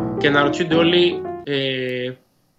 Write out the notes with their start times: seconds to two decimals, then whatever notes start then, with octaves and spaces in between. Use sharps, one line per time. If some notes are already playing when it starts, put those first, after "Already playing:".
Already playing: B1 A2 E3
0.17 G4
0.25 G#4
0.33 F4 G4
0.44 D#4 F4
0.71 F#2 D#3 G#3 C#4 D#4
1.12 F#4
1.25 F4